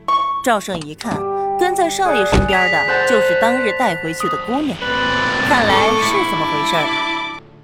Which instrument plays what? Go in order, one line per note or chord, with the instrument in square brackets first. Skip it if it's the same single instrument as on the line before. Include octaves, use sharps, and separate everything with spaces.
[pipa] C#6
[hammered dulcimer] G3 G4 E5
[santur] G#4 D5 F#5
[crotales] B6 F7
[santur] C5 F#5 A5
[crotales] D#6
[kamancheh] C4 D5 [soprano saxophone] B4
[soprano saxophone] A4 [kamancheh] C#6 D6
[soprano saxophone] E4
[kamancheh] D4 D6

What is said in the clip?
赵胜一看，跟在少爷身边的就是当日带回去的姑娘，看来是怎么回事啊。